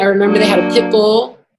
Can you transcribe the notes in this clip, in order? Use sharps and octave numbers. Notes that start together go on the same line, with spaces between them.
F#3 A#3 D4